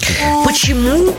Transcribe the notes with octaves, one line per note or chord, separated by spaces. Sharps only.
D4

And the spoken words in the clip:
ты? Почему